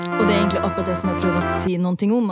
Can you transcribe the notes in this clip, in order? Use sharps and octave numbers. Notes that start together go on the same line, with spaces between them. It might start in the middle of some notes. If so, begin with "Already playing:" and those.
Already playing: F3
D4 F4
F2
E4
F2
F2
F2 D4
D4 F4
F2
E4 G4